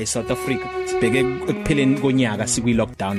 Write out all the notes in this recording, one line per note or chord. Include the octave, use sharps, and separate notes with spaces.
F#4
G#3
B2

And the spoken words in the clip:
eSouth Africa. Sibheke ekupheleni konyaka sikuyi lockdown